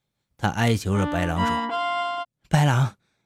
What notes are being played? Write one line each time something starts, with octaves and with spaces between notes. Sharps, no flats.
D4
A#3 B5
F5 C6